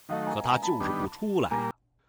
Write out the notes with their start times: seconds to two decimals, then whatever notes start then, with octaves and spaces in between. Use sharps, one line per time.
0.09 D#3 F#3 A3 D#5 F5
0.26 G#5 A#5
0.44 G#5 A#5
0.62 A5 B5
0.80 D#3 G3 B3 D4
1.51 A#2 G3 A#3 G#5 A#5